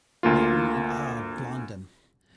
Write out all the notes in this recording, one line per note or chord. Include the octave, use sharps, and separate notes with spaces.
D2 A#3 F4